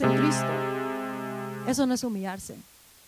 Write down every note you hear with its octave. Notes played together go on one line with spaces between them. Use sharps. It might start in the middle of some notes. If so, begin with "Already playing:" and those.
C3 G#3